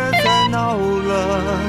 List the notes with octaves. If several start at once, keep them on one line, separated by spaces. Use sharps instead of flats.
F5
D5
B5